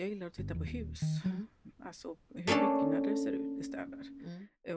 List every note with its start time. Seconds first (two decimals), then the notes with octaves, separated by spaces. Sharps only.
0.38 G1
0.54 E2
0.67 D#1
1.02 D#3
1.25 F#3
2.47 A3 A#3 C#4 D4 A4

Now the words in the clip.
Jag gillar att titta på hus. Mm. Alltså hur byggnader ser ut i städer. Mm.